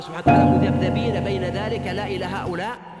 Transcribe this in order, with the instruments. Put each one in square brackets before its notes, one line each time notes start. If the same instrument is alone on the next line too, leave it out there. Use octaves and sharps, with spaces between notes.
[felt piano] F#1 B2 D3 F5 G#5 D#7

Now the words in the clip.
سبحانه وتعالى مذبذبين بين ذلك لا إلى هؤلاء